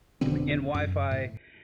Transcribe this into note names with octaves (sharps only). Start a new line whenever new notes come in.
F1 B2 D3 C4
F#2
A2